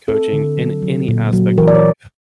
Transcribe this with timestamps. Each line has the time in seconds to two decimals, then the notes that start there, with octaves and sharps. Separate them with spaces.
0.08 C4 A4
0.33 D3
0.58 F#3
0.82 F#3
1.08 A#2
1.33 F#3
1.58 E3 A#4
1.68 D5
1.75 C#5